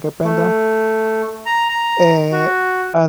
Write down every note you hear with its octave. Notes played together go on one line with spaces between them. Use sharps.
A3
A#5
A#5
F#4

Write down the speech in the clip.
que aprenda eh, a